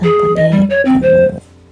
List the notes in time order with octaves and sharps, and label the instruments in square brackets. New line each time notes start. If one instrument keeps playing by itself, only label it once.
[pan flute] G#4
D#5
G3
C#5
C4
C5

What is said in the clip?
なんかねあの